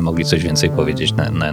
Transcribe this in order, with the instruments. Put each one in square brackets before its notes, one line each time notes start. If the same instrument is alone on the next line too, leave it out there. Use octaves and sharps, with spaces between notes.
[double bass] D3
D3
C3
A2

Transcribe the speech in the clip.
mogli coś więcej powiedzieć na, na,